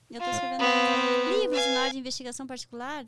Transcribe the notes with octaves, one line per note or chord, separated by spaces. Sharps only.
F4 F5
B3 C4
B4
F5 G#5